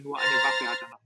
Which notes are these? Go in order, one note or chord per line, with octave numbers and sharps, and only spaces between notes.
C5 A#5 F6 A6